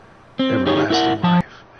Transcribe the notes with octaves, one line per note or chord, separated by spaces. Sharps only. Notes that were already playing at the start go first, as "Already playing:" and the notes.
C4
D#4 G4 G#4 C#5
E4 A#4 F#5
F3 A5